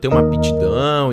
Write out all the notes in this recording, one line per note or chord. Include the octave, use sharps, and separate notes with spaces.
D#2 D#3 A#3 A#4 D#5